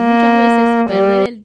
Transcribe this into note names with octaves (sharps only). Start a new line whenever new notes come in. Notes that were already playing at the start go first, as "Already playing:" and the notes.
Already playing: A#3
G3